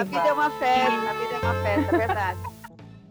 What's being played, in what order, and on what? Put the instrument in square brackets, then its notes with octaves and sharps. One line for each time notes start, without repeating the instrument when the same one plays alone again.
[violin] A4 [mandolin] C5 D#5 B5
[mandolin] F#4 D#5 [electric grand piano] A5 C#6 G#6
[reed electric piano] F#2 [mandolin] D#4 [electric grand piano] C5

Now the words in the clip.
a vida é uma festa, a vida é uma festa, é verdade.